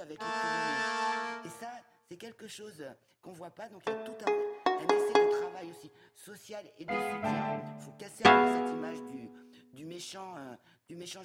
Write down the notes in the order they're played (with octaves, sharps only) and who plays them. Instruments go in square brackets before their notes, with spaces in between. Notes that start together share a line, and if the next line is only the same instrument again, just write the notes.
[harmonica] A3 A#3 A5
[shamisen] A3
G#4
F#4
G#4
G#4
[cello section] G#3 B3 G#4 [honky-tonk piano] F5 C7
[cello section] A2 D3 G3 [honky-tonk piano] E5 G5 A5
[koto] B3 F#4 G#4 E5 F5